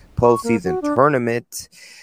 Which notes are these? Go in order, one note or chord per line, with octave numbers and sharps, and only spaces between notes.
C#6
A#3
F#4
D4